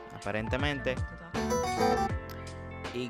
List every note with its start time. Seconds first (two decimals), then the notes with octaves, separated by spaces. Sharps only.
1.36 D2 A3
1.50 B4 E5
1.63 F#4 F#5
1.77 A2 F#3 B3 A4 G5
1.93 D2 G4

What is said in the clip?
aparentemente, y